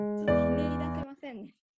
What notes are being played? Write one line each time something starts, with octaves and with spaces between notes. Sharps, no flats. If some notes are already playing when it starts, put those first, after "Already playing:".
Already playing: G#3
E2 D5